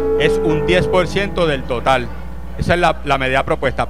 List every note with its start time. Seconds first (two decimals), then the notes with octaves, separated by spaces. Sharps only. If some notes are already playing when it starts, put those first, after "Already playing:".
Already playing: B2 C#4 E4 A4
0.19 G3
0.49 G1
0.79 B3
1.09 E3